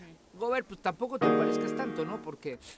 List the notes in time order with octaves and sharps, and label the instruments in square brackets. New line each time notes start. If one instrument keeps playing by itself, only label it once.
[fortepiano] D#3 G3 A#3 D#4 F#4 G#4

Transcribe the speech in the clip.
Gober, pues tampoco te aparezcas tanto, ¿no? Porque